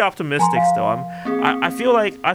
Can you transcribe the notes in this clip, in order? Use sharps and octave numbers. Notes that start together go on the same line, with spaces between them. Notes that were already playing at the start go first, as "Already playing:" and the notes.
F3 G#5 A#5 C6
F5
A#3 C4 G#4